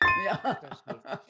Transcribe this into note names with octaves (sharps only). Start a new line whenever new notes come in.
C6 A6 D#7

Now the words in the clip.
Ja. Dat is.